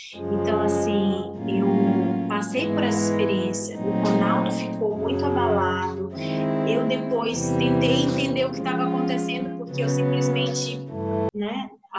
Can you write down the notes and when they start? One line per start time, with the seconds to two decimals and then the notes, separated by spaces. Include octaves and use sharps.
0.17 F#2 C#3 F3 G#3
1.37 A2 F#3 A#3 C#4 F4
2.56 G#2 E3 G#3 B3
3.76 A#2 F#3 A3 C4 D#4
4.95 F#2 C#3 F#3
6.14 D#3 G#3 C4 E4
7.33 E2 C3 E3 G3 C4
8.52 F3 G#3 C#4 F4
9.72 C#3 F#3 B3
10.90 G2 E3 A3